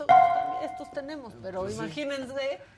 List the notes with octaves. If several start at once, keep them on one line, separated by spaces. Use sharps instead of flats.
F5 F#5 C6